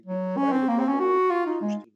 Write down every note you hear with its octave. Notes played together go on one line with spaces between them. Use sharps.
F#3
C#4
C4
A#3
C4
C#4
F#4
F4
D#4
G#3